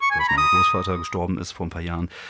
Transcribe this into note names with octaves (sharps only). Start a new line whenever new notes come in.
C#6
G#5
B5
A#5
D#6